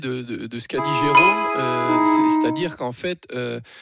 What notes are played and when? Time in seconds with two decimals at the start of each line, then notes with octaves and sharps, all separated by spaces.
0.77 E4 G#4
1.15 B5 D#7
1.87 D#4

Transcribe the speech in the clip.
de, ce qu'a dit Jérôme, euh, c'est- c'est-à-dire qu'en fait, euh,